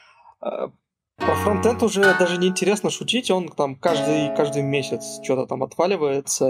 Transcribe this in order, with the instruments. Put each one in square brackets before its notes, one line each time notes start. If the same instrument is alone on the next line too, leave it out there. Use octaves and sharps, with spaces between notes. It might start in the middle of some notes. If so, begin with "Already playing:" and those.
[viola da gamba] F#2 [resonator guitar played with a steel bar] D#4 F#4 F5
[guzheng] D#4 F#4 A4 [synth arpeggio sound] F#6
[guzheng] C#3 A3 C#4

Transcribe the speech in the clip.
А, про фронтенд уже даже не интересно шутить, он там каждый, каждый месяц что-то там отваливается,